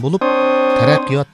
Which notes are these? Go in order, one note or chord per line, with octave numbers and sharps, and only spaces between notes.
C4 D4 C5 C#5 D#6